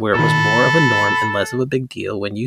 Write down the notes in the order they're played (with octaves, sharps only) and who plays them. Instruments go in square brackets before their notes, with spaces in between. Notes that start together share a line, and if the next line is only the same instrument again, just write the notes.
[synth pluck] A#2 D#3 [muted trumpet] A4 [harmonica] B5